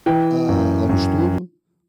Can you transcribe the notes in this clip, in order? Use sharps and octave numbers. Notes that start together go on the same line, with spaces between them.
E3 G5
F#2
F#2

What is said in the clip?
ao estudo,